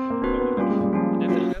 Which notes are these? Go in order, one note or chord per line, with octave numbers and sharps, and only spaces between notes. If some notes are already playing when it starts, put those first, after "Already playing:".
Already playing: C4
A#3
C4 D4 F#4 B4
B3
G3 A#3 C#4 F4
G#3
G3
F3 A#3 C#4 F4
F#3 A#3 C#4 F4